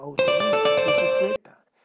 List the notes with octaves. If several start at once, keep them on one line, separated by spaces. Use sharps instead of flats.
C5
D5
D5
A4
D5
C5
D5
C5